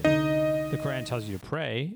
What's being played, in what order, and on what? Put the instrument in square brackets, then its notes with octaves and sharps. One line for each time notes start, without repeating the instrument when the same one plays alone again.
[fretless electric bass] C2 D3 [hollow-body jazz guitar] D#4 [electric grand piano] D#5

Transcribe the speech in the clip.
And the Quran tells you to pray.